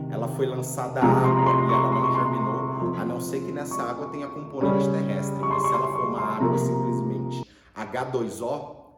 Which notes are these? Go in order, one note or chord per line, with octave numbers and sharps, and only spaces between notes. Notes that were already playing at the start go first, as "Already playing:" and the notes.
Already playing: C3 D#3
C3 F3 G#3 A#5
C6
A#5
C6
C#6
C6
C#6
C6
F3 C4
C#6
C#3 G3 C#4
C#6
C6
C#6
C6
C#6
C6
C3 F3 A#3 A#5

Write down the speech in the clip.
Ela foi lançada à água e ela não germinou, a não ser que nessa água tenha componente terrestre. Mas se ela for uma água simplesmente H2O,